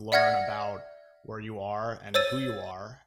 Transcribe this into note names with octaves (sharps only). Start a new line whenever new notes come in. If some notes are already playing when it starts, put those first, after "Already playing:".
D5 E5 F#5 F6 G#6 A#6
C5 C#5 E6 A6 D#7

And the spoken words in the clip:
learn about where you are and who you are.